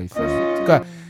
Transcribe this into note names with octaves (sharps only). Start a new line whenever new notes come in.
C#4 F4 D#5